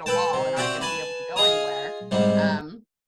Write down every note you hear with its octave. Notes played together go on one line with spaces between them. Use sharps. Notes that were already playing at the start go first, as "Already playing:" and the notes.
A4 B4 G5 A5
C3
C4 F#4 G4 D5 E5 G5
B4 G#5 A5
F4 G#4 D#5 G#5 A#5 D#6
G#2 C3 G3